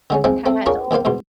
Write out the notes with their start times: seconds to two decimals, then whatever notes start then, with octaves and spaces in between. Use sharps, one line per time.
0.10 D3 G#3 C#4
0.24 F3 G#3 C4 D#4 F5
0.46 C4 A4
0.66 D4 F4 G#4 A#4 C#5
0.91 E2 D#3 A#3 C5 F5
1.05 E2 G#2 B2 C6